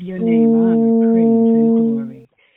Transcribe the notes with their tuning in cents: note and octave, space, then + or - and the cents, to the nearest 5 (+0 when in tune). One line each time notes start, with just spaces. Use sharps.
A#3 -40